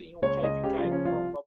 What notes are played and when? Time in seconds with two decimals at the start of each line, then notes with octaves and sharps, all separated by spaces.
0.22 C#2 C#5
0.43 C#2 D#5
0.63 C#3 G4
0.78 F4
0.85 F3
0.91 C#4
1.05 C2 F4